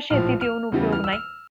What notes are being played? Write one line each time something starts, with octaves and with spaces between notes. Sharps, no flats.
A#1 A2 F3 F6
F6
E2 C#3 E3 G3
F6
E6
F6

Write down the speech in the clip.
शेतीत येऊन उपयोग नाही.